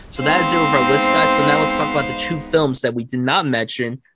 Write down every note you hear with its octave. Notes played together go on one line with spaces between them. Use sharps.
G#3 B3 C4 D#4 C5 F5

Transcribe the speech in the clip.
So that is it with our list, guys. So now let's talk about the two films that we did not mention